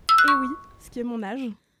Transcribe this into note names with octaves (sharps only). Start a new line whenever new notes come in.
E6
F#6
C#6